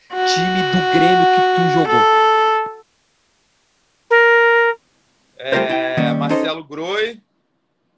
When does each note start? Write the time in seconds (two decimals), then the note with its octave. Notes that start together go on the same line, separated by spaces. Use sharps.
0.14 F#4
1.87 A4
4.11 A#4
5.52 G3 A3 F4 G4 A#4 C5
5.69 E4 G5
5.97 D#3 G3 A#3 C#4
6.30 C#4 D#4 A4 A#4 C5 D#5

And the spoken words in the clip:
time do Grêmio que tu jogou? É, Marcelo Groi,